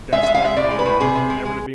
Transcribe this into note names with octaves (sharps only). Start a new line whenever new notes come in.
G#3 E5
G#3 E5
F5
G#3 E5
A2 D5
G#3
B4
A2
C3 G#4
C3
G#3
G#3